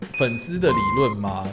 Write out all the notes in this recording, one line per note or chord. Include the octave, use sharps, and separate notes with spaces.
D#7
C6